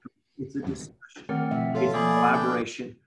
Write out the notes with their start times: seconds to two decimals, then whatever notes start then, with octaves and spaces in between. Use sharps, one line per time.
1.29 D#3 A3 C4 G#4 A#4 F#5
1.51 B2 F3 E5
1.75 F4 A4 C#5 G5
1.94 F3 A#3 G#4 D5 B5
2.33 D4 G5